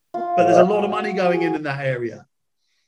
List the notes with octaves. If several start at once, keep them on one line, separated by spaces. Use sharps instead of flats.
F4
F#4
F#4
G#4